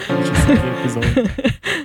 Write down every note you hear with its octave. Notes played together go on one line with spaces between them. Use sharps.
D3 F3 C#4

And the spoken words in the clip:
там щось такі епізоди.